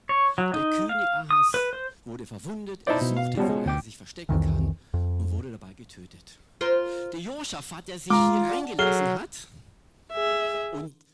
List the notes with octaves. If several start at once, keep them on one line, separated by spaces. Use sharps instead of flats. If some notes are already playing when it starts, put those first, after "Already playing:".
C#5
F#3
D#4
F5
D#6
B4
C5
D#4 E4 C5 D5 A5
B2
F5
B2 F3 G3 C#4
G#3
D2 G5 D6
C2 F2 D#3 E3
F2
F4 A#4 C5
G#3 F4 A#5 D6
D5 F#5 A5
F#3 G#4 A4 F6 C7 G7
G#4 E5